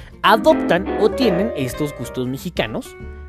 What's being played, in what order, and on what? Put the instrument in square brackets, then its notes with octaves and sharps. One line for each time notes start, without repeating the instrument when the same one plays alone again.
[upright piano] E4
[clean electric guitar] F2 [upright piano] D#4
[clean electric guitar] C3 E3 A3 C4 [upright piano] D#4
[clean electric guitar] G2
[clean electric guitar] D3 F3 G#3 B3 [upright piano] F#4
[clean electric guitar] G#2 [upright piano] G4
[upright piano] C#5
[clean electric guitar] F3 G#3 B3 [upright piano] D5
[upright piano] D#5